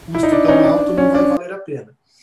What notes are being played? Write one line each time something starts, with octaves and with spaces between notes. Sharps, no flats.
E4
D#4
D4
C#4 D#4
D4
C#4
D4